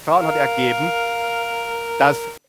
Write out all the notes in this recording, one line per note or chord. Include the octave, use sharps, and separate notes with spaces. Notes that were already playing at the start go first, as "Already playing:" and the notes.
A#4 F5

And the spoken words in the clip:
Frauen hat ergeben, dass